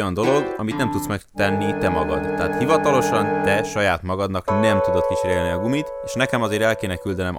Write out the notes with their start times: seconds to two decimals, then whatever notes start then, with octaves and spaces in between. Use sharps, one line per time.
0.23 E4 F#4 G4 B4 C5 D5
0.71 F2 D3
1.36 F#2 D#3 G3 D4 A4 G#5
4.48 A4 B4 C#5 E5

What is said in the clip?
olyan dolog, amit nem tudsz megtenni te magad. Tehát hivatalosan te saját magadnak nem tudod kicserélni a gumit, és nekem azért el kéne küldenem